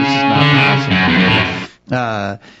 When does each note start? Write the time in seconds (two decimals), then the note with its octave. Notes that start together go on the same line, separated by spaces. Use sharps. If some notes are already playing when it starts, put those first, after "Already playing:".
Already playing: C#3
0.35 D3
0.54 C#3
0.91 F#2
1.08 E2
1.18 F#2
1.27 A2
1.36 F#2